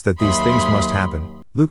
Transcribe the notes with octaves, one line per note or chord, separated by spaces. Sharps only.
D#2 F#3 E5 B5 C6 D#6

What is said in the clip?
that these things must happen. Luke